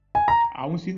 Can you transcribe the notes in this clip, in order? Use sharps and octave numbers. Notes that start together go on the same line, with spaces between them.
G#5
A#5